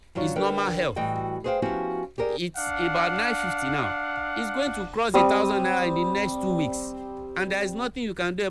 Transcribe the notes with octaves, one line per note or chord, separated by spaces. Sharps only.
F#2 F#3 D4 F4 C#5
D3 A#4 B4 G5
A2 E3 G3 F#4 D#5 G5
G#4 B4 C5 D5 F5 G5
F3 B3 C#4 E4 F#4 G4
G4 G#4 A#4 D5
D4 F5 F#5
G3 C4 D#6